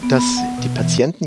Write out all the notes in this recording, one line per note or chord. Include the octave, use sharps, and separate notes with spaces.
B3
B5
F#5
B2
E3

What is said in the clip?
dass die Patienten